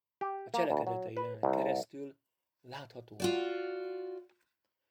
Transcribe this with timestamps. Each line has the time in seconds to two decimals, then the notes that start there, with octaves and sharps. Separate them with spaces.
0.21 G4
0.54 A#3
0.70 D2
0.87 F#3
1.17 B4
1.43 C2
3.20 F4 F#4 D5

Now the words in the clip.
a cselekedeteiden keresztül láthatóvá?